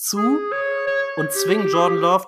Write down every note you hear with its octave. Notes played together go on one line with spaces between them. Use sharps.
G#4
C#5
C#5
G4
G4
G#4
G4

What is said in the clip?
zu und zwing Jordan Love,